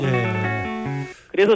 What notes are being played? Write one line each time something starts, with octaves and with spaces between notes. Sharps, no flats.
F#3
F#4
F#3 A4
A4
C#4 F#4
A3
C#3